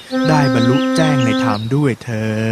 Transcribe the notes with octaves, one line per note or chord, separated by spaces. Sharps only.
C4